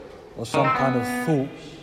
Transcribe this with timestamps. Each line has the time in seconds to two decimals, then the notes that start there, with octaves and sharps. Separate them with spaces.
0.54 D#3
0.64 C4
0.75 B3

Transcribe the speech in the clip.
or some kind of thought